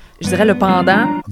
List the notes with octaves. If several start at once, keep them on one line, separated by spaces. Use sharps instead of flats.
G2 B3
F#3 G#3 C4 F4
F#3 D4 F4 A#5